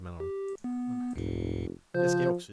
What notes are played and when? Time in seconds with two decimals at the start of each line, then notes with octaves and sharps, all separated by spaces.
0.20 G4
0.64 B3
1.16 F1 C#2 G#2
1.94 C#3 F3 C5 G6